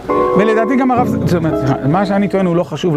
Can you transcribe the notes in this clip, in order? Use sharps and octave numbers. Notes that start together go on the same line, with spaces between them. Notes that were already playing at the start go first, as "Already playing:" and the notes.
D4 F#4 G#4 B4 C6 C#6
F#2 B2 D3 F3 A3 C#4
C#2 D#4 G#4 E5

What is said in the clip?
ולדעתי גם הרב... זאת אומרת, מה שאני טוען הוא לא חשוב